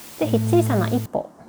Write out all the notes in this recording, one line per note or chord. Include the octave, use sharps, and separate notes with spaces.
A2